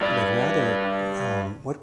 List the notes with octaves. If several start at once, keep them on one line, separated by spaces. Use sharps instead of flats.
G2 D5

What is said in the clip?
but rather, um, what